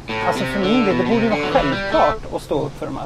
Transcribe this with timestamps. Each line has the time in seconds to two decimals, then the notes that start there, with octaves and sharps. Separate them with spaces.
0.09 A2
0.36 C3
0.63 D3
0.90 B2
1.06 B2
1.11 C3
1.31 D3
1.43 F#3
1.51 E3
1.72 G3
1.92 A3